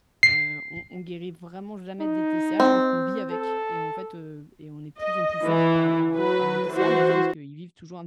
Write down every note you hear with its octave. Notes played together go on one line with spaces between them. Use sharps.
C7
D#4
C4
A4
D#5
E3
F#3 B4
E3 F#4 C5